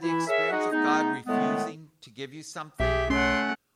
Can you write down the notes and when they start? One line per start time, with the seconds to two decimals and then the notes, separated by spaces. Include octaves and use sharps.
0.02 E3 E4
0.27 G#4 A#4 C#5 E5
0.50 G#3 D#4 F#4 G#4 D#5 F#5
0.71 G#3 A3 B3 D#4
1.27 A2 D#3 G#3 A3 B3
2.80 B1 G4 G#4 E5
3.10 A3 C#4 F#5 C6